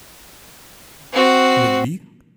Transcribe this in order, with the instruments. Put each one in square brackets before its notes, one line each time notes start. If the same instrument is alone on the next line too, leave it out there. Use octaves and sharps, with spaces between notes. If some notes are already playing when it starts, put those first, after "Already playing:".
[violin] C4 F#4